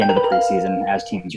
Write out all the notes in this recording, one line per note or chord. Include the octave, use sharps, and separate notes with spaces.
G5
A#4
B4
A#4
F5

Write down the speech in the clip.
end of the preseason as teams